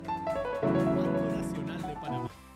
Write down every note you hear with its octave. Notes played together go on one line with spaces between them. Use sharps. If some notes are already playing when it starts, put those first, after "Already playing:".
Already playing: F#2 E3
A5
E5
C#5
B4
C#5
E2 C#3 F#3 A3 E4 E5
C#5
E5
C#5
B4
C#5
F#5
A5
B2 B3 E4 F#5